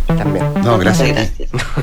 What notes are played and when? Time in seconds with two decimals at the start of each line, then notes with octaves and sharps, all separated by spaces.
0.09 E3
0.25 D3
0.40 D3
0.56 G3
0.71 F#3
0.86 F#3
0.94 E3
1.03 D3